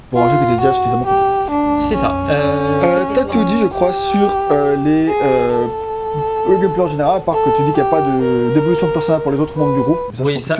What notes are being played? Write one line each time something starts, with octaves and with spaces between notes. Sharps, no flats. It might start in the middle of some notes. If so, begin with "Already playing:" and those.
F4
F#4
G4
D4
C#4
C#4
C#4
G4
G#4
A4
A4
G4
A#4
B4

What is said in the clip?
pour un jeu qui était déjà suffisamment complexe. C'est ça. Euh, Euh, T'as tout dit, je crois, sur euh, les, le gameplay en général, à part que tu dis qu'il n'y a pas de- d'évolution de personnage pour les autres membres du groupe, mais ça, Oui, je pense ça- que